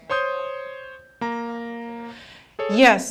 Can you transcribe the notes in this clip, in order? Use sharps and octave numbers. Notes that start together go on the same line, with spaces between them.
C5 C#5 C6 D#6 G6
A#3 A#5
G#4 A4 C#5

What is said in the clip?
back him up. Can you talk a little bit about that? Yes,